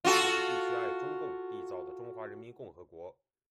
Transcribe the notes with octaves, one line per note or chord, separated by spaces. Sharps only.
F4 F#4 A4